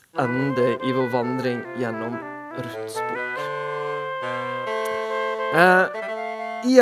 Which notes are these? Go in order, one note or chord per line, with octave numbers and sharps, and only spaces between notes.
E3
B4
D3
C5
C3
D3 C5
B4
C3 A4
G4
C3 F4
E4
E4
D4
B2 E4
A2
B2 A4
B2 B4
D3 C5
B2
A3
C5
C5
D5
A3 E5
G3
A3
F5
F5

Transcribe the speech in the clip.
ende i vår vandring gjennom Ruths bok. Eh, I